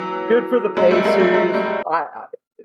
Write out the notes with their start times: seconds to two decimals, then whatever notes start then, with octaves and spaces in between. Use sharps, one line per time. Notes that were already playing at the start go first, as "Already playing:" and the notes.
Already playing: E3 F#3
0.77 F#3 G#3
0.91 G3 A3
1.05 G#3 A#3
1.20 G3 A3
1.34 F#3 G#3
1.54 G3 A3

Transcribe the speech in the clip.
good for the Pacers. I, I